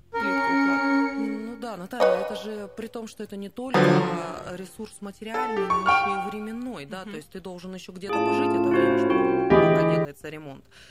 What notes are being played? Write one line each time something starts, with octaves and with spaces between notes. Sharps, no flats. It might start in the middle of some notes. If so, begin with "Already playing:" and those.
C#4 A#4 C#7
B4 C#5 D#5
D3 F3 F#3 B3
A4
G4
C#6
G5 C#6 F6
A2 C#4 F4 G#4 A5
E4 F#4 C5
C2 F#4 G5
D2 E3 G4 G#4 D#5